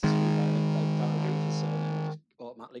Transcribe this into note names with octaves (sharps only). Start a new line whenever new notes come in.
D#3 G#3